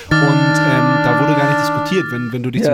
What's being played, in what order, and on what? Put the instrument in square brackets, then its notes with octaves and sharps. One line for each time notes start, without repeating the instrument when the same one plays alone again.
[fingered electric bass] D#3 [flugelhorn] D4 [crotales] D6 F6 A6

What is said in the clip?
und ähm, da wurde gar nicht diskutiert. Wenn, wenn du dich ja.